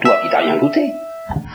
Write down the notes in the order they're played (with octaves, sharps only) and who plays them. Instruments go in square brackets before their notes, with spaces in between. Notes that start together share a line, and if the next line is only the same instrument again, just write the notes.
[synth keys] E5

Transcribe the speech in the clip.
toi qui t'a rien goûté.